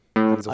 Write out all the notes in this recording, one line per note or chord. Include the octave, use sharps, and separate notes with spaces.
A2